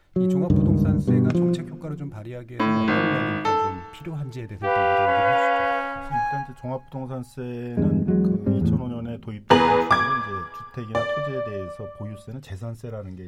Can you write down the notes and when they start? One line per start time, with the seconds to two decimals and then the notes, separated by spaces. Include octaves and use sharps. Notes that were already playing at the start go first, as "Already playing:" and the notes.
0.16 F#3
0.50 F#1 C#2 G2 D#3
1.07 G2 B2
1.35 F3
2.60 A2
2.88 G#1
3.45 A4
4.63 G4 B4 F5
5.08 C#4
6.12 G#5
7.77 E2 G2 G#3
8.06 E2 F#3 G#3
8.46 G#2 G3 C4
8.61 E2 A2
9.50 E2 G#4 B4 A#5 F#7
9.91 D6 G#6
10.95 D5